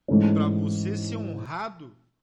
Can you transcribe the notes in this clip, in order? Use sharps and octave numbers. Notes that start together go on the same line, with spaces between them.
G#2 E3 A3 C#4